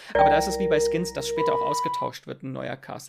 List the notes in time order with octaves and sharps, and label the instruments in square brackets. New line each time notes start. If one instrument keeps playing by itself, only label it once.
[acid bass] C2 [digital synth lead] A#4 [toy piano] D5 G5
[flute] B5